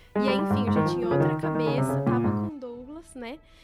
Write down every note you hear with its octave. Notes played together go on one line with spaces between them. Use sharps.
G#3
G3
G3
G#2
G#2
D#3
F3
F3
C#3
D#3
D#3
D#3
C#3
C3
C#3
A#2
G#2